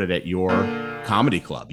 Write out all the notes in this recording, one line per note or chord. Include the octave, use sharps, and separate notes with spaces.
A#2 D3 A#3